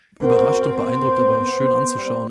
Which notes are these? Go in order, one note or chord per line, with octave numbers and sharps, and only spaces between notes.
C4 F#4 A#4
B3 C5
C5
G3